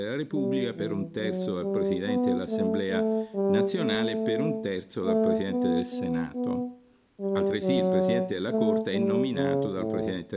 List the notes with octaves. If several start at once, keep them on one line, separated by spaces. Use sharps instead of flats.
G3
E3
F#3
G3
B3
A3
A3
G3
A3
A3
B3
B3
B3
G3
F#3
A3
G3
C#3
A2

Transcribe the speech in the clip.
della Repubblica, per un terzo dal Presidente dell'Assemblea nazionale e per un terzo dal Presidente del Senato. Altresì il Presidente della Corte è nominato dal Presidente